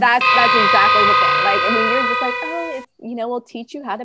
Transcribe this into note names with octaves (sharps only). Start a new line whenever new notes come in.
B4 C5 D#6